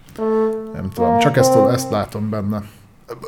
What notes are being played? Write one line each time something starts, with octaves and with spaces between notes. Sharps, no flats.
A3
A#3
C4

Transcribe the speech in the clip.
Nem tudom, csak ezt, ezt látom benne.